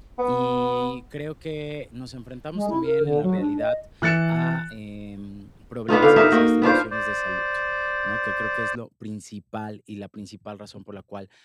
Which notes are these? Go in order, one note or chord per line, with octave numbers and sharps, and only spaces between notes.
B3
G#3
E4
A#4
D3
F#3
D4
D#5
E3 F#6 A6 C#7 E7
B3 D4 D#4 F4
D3 F5 G5
D#4 G4 A#4 E5
A#3 F#4 D#5
B3 D4 F4 C5
C5 D5